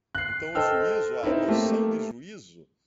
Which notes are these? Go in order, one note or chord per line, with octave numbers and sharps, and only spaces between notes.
F#6 C7
A4 C5 D#5 G5 E6 F6
C4 D#4 E4
A3 A#3 G4